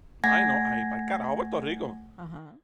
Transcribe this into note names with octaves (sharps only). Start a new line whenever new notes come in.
A3 F#5 G#5 G#6 A#6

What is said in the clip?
No, ay, no, ahí para el carajo Puerto Rico. Ajá.